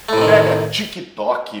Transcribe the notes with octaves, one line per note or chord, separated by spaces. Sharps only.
A2 C3 D#3 A3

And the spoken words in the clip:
Pega TikTok,